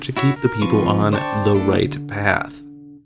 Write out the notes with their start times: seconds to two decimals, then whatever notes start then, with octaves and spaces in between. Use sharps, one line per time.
0.17 E4 F#4 C#5 E5
0.36 A#4
0.62 F3 C4 F4 B4 C#6
1.13 C5 D5 G5 A5 C#6
1.55 A3 D4 E4 A4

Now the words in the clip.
to keep the people on the right path.